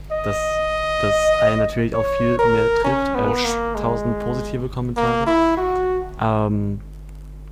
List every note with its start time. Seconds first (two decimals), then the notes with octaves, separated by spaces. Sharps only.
0.12 D#5
1.94 C#5
2.39 A#4
2.84 C#4
3.15 B3
3.45 A#3
3.75 G#3
4.97 A#3
5.26 E4
5.57 F#4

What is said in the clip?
dass das einen natürlich auch viel mehr trifft als tausend positive Kommentare. Ähm,